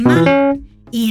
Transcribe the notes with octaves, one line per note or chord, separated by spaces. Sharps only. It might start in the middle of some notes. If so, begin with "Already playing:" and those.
B2
E3
C#4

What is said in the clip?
mal y